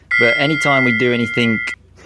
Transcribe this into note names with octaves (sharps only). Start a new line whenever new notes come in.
F6 B6 C7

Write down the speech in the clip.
But anytime we do anything,